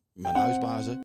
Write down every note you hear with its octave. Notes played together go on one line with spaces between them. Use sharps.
G5
C4 F#5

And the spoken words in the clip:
mijn huisbazen.